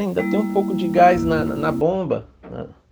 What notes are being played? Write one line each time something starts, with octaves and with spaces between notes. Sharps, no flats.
G3 A#3 E4
A#3 E4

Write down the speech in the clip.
ainda tem um pouco de gás na, na, na bomba,